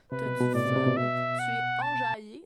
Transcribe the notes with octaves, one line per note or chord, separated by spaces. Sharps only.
C3 B4
B2
B2
A2 D5
C3
C3
B2
B2 E5
F#5
A5